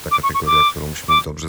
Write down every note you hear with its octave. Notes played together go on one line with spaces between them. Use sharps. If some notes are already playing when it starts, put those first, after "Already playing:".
D6
C#6
C#6
D6
D6